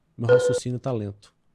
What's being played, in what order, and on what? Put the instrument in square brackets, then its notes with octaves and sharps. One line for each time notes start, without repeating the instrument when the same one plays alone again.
[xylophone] B4